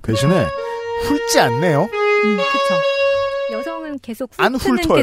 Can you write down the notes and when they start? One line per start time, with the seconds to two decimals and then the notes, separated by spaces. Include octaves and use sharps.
0.12 C#5
0.57 A#4
1.92 G#4
2.37 C#5
2.82 C#5
3.27 C#5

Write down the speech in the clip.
대신에 훑지 않네요. 음, 그쵸. 여성은 계속 안 훑는 게.